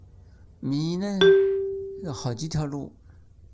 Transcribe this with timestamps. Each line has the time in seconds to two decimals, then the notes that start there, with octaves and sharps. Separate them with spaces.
1.21 G4